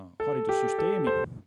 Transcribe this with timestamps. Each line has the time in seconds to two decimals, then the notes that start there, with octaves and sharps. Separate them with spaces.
0.20 A4
0.49 G4
0.79 A4
1.07 C5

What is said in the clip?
haridussüsteemi